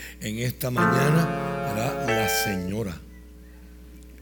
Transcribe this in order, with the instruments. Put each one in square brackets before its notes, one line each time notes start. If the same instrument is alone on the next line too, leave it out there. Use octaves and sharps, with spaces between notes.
[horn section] C#3 [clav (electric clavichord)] F3 A3
[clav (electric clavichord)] A4 C#5 E5 [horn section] G5